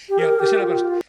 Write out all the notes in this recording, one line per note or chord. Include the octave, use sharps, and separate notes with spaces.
G4
A#4
G4
F4